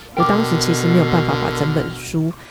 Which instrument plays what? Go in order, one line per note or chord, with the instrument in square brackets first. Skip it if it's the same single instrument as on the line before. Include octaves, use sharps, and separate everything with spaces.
[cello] B2 [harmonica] D3 F6 [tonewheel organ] A#4 [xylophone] G5 D6